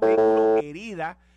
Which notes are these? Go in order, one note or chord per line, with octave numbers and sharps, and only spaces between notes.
A2
A2